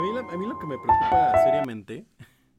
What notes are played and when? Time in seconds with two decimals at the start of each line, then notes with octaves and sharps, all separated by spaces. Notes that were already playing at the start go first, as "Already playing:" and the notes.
Already playing: C6
0.89 A5
1.12 F#5
1.34 E5